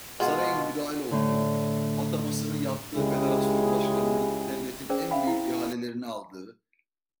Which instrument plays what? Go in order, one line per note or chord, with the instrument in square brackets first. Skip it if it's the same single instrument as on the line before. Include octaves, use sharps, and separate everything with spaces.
[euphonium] B2 [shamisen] G#3 F#4 [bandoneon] F4
[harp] A2 D3
[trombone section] C#2 C#3 G#3 E4 G4 G#4
[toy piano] C#4 G#4 A#4 C5 D5 G5
E5 F5 G5 B5
E4 F5